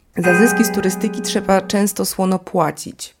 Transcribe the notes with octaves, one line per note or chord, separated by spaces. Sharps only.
F#3 G#3 B3 G4 G#4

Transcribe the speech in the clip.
za zyski z turystyki trzeba często słono płacić.